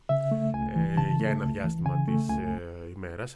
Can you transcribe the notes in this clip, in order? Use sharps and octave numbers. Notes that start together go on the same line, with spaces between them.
C#3 E5
A3
C#2 G#5
E3
C#3 A5
A3
C#2
E3
C#3 G#5
A3
C#2 G#5